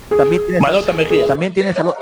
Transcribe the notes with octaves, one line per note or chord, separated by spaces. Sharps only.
G#4
G#4